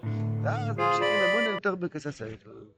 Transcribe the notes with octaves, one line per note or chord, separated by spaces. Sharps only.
A2 D3
F4 G#4 C5
D5 B5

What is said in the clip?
ואז ממשיכים אמונה לתוך ברכס השכל.